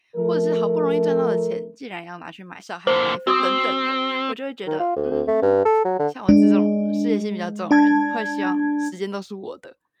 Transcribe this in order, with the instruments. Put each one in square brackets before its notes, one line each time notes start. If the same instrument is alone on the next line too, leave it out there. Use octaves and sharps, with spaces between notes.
[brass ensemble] F3 A3 A#4
[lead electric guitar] D3 A#3 [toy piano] C5
[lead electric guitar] C4 [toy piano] F#4 D6 D#6
[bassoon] D#3
F4
D2
D2
A3
G2
A4
F#3
D3
[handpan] G#3 [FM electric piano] D4
[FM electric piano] D4 A5 G#6